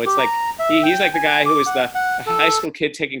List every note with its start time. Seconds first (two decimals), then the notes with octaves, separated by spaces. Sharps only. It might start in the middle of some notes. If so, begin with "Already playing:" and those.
0.06 G4
0.18 A#5
0.59 E5
0.83 G5
1.14 G#5
1.46 D6
1.66 F#5
1.95 F#5
2.27 A4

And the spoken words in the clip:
It's like he, he's like the guy who was the, the high school kid taking